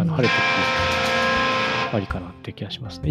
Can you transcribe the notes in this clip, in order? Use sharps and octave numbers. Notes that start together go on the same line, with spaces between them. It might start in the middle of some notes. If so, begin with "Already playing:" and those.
A#3 C4